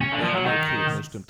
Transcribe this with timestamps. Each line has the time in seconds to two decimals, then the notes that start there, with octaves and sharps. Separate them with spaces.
0.01 C#4
0.12 D3
0.23 F3
0.35 F#3
0.46 D#3